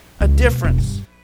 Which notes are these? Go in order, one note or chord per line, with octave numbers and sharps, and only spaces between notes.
C#2
B2
E1
G2